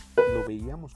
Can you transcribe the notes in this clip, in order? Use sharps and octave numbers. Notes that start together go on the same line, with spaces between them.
B4